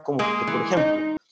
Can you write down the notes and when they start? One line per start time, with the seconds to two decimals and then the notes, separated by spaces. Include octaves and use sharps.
0.19 G#3 A#3 G#4
0.47 E3
0.77 D#4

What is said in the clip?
como que, por ejemplo,